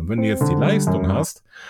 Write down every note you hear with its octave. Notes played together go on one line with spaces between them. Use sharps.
C4
D3
G3
F#2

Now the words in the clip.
Und wenn du jetzt die Leistung hast,